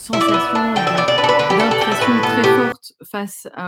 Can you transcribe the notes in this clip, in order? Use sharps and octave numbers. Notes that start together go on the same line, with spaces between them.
E4 E5
D5
E5
B3
D4
D3 G5
E5
B3 D5
D5
D4 B4
A4
B4
D3 B4
G4
D4 A4
A4
D3 G5
E5
A2 B4
B3 A4
B3 G4